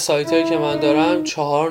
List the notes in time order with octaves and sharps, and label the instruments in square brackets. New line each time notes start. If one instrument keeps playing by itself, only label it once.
[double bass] E4
D#4